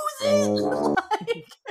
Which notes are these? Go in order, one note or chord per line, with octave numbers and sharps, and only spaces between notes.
G#2
D2